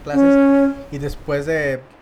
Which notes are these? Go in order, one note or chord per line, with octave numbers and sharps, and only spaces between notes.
C#4